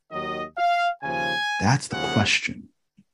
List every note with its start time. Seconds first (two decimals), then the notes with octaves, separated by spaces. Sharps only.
0.11 D#2 D#3 F#3 D#5
0.57 F5
1.02 D#2 C#3 F3 G#5
1.91 D#2 C#3 F3 G#3 F#5